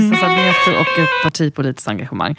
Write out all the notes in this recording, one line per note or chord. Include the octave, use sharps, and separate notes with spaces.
F#4
C5
C#5
C5
B4